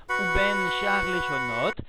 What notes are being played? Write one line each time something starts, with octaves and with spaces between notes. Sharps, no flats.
F#4 B4 F#5 B5